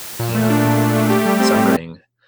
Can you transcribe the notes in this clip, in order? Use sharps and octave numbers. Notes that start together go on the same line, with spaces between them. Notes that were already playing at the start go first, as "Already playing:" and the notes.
A#2
A3
D4
A#2
A#2
A3
G4
G3
C4
A2